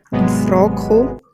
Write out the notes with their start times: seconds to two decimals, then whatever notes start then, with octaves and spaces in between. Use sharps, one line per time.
0.12 G#1 C3 F#3 G#3 B3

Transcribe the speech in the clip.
in Frage kommen.